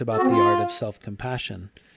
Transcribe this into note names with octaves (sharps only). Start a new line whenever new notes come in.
A4
F#4
C4
F4